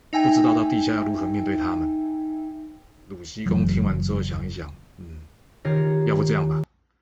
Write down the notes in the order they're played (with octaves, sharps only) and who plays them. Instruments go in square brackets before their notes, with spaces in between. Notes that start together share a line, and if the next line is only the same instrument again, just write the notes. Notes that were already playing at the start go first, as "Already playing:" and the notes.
[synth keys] D#4 E5 G5 G#5
[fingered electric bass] F#1 E3 F#3
[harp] D#3 F4 G4 C#5 F6 A#6